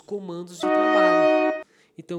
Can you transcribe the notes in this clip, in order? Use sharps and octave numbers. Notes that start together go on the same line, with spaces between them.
D#4 F#4 D#5